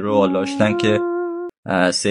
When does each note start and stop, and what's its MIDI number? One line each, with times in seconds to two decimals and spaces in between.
0.07 0.66 61
0.67 1.47 65